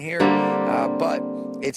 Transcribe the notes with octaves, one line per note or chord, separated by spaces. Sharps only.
D3 G3 A#3 C4